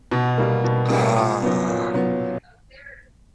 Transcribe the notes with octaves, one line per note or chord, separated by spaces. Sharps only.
B2
G3 A#3
B2
G3 A#3
A#2
F#3 B3
A#2
F#3 B3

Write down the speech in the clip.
Ah.